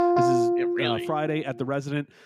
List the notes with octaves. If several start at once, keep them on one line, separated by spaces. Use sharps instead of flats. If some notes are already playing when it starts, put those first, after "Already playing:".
Already playing: F4
F4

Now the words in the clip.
This is Yeah, uh. Friday at the Resident,